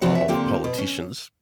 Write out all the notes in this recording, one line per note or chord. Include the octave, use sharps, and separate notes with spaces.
C3 E3 F3 F#4 C#5
E5
D3 A#3 C4 F4 G4
B2
C#4